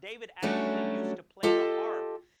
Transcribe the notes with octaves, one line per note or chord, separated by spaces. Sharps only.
F#3 G3 A3 C#4 D4 F#4
F4 G4 A4 D#5 A5